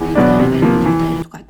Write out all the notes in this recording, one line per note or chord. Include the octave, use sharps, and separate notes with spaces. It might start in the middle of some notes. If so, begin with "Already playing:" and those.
Already playing: E2
B2 F#3 B3 D4
C3
F3 A#3
E3